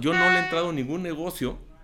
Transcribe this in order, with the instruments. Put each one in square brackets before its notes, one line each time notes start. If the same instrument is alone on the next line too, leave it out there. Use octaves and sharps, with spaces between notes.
[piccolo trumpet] F#4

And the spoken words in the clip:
Yo no le he entrado a ningún negocio,